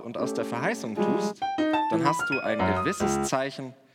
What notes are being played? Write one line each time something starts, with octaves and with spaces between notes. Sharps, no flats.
A3 C#4 G4
F3 G3 G#3
G5
D#4
A5
E3
B5
F6
D#7
D5
F#2
D#6
C#2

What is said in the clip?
und aus der Verheißung tust, dann hast du ein gewisses Zeichen,